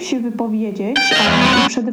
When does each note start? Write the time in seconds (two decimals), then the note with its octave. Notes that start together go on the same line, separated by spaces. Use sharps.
0.97 G5
1.12 D#5 F5
1.26 E2
1.41 B3 C4
1.53 C#4 F#5